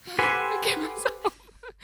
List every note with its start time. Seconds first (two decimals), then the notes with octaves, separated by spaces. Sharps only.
0.19 G4 A4 B4 C5 F#5 G#5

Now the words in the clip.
Okay, pass auf.